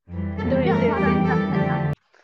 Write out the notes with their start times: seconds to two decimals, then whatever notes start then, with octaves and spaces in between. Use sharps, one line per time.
0.11 F2 E3 G3
0.39 E2 C3 E3 G3 A4
0.67 G2 F3 A3 A#4
0.96 E2 E3 G3 G4
1.24 F2 E3 G3 A4
1.52 F2 D3 F3 A3 G4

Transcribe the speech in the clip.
你这对样夸他是对对，在害他。